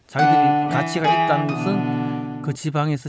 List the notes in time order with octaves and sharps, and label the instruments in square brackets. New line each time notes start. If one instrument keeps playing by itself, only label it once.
[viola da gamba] D3 [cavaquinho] F#5
[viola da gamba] E3
[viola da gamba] E3 [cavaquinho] G#4 G5
[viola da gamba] B2 D3 [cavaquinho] D#6